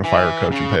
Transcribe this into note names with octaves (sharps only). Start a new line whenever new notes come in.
E3
C#3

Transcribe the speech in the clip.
to fire a coach and pay